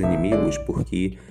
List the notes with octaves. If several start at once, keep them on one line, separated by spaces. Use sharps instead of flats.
F1 E5
D3 G#3 D5